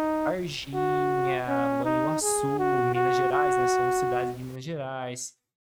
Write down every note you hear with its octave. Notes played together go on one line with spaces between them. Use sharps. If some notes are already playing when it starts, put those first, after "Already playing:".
Already playing: D#4
F#4
C#4
D#4
G#4
F#4
F#4
F#4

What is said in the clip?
Varginha, Manhuaçu, Minas Gerais, né? São cidades de Minas Gerais.